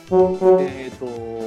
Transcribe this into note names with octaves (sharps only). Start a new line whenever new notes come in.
F#3
F#3